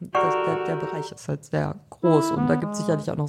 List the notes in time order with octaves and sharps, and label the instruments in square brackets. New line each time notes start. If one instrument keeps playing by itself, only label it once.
[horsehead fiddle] F#4 [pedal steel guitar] G4 A4 A#4 [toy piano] D5 F#5 C#6
[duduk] E4
B3
G#3